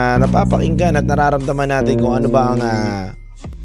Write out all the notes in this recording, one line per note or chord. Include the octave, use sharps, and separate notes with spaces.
B1
A#2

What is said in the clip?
napapakinggan at nararamdaman natin kung ano ba ang uh,